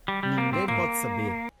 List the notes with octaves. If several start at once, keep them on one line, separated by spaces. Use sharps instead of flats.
G3
G3
A#3
C4
A#3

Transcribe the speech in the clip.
Ninguém Ok. pode saber.